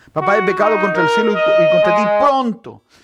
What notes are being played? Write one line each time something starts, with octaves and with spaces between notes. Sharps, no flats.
F#4
D#4
A#4
D#5
G#3